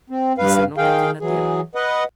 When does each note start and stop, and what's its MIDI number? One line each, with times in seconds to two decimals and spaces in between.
0.10 0.33 60
0.38 0.64 43
0.38 0.64 71
0.38 0.64 77
0.77 1.11 51
0.77 1.11 68
0.77 1.11 77
0.77 1.11 79
1.20 1.61 52
1.20 1.61 54
1.20 1.61 68
1.75 2.04 71
1.75 2.04 75
1.75 2.04 78